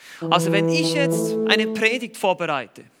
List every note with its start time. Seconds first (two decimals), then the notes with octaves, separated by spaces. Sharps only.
0.22 E3
0.83 E3
1.14 A3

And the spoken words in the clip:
Also wenn ich jetzt eine Predigt vorbereite,